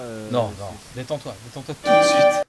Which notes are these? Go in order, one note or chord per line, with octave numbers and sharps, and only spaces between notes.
D5 G5